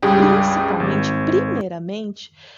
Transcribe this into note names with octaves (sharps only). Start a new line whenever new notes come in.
C#2 G2 G3 G4 G#4 G5
G#1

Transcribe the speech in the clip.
principalmente, primeiramente,